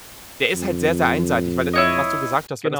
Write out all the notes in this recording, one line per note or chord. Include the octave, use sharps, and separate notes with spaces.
F2
E4 C#5 D#5